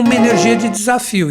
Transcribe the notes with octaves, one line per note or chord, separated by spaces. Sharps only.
C#4
E4
G#4
B4
F4